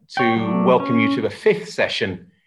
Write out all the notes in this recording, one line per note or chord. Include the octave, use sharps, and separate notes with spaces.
C#5 G5
F#3 A3 D5
C#4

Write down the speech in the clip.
to welcome you to the fifth session